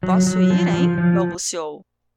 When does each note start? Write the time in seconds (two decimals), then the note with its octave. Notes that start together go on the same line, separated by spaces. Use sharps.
0.03 F#3
0.27 F#3
0.50 F3
0.74 F3
0.98 F3